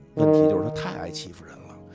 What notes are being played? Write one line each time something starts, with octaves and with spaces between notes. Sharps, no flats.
D#3